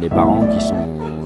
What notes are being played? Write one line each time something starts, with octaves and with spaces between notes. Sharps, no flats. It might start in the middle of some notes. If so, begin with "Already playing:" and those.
B1 A2 E3 E5
E5
D5
E5